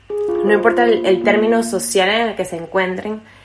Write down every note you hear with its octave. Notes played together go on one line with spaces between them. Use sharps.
G#4
F4
C5
F4
A#3
F4
A#3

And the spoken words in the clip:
no importa el, término social en el que se encuentren,